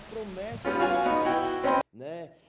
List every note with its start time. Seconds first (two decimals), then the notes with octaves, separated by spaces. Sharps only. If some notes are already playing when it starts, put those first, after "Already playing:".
0.65 G3 B3 C#4 F4
0.80 F4 F#4 F5 G#5
1.06 B3 D#4
1.25 E4 F#4 G5
1.63 C4 C#4 D#5 G5 B5 C6